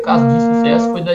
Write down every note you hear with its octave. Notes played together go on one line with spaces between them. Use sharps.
A#3